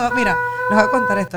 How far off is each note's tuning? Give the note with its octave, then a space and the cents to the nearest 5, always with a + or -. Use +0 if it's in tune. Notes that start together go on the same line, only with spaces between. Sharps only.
B4 -15
B4 +25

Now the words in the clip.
de- mira, nos va a contar esto.